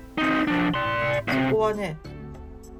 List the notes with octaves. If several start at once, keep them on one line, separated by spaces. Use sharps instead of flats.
C4 D#4
F3 D4
D5 C6
B1 C3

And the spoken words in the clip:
そこはね